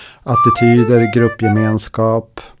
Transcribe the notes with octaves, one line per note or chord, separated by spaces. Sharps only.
D6
F5
A4
F5
D5
F#5
D5